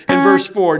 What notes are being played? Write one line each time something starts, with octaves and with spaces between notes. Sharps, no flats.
C#4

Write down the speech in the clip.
in verse 4.